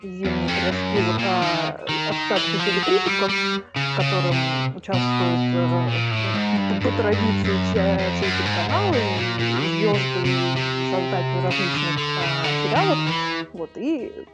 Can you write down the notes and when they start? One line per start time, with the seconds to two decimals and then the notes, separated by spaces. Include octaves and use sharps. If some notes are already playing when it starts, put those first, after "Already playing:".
0.25 E2
0.48 F2
0.71 F#2
0.95 A2
1.19 A#2
1.42 D#3
1.89 D#3
2.12 D#3
2.36 E3
2.59 F3
2.82 F#3
3.06 G3
3.29 G3
3.76 C#3
4.00 C#3
4.31 C3
4.93 B2
5.87 A#2
6.11 A2
6.34 G#2
6.58 G2
6.81 G2
7.12 G2
7.44 F#2
7.75 F2
7.99 F2
8.22 F#2
8.46 G#2
8.69 G#2
8.93 G#2
9.16 A#2
9.39 A#2
9.63 E3
9.94 C3
10.25 C3
10.57 C3
11.50 C#3
11.74 D3
11.97 D3
12.21 C#3
12.44 D3
12.75 D#3
13.07 E3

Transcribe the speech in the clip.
зимний пресс-тур э, Ассоциации телекритиков, в котором участвуют э, по, по традиции все, все телеканалы, и звезды, и создатели различных э, сериалов. Вот, и,